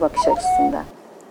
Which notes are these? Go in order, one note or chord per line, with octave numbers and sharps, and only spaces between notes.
B5
E5
A#5
F5
F#5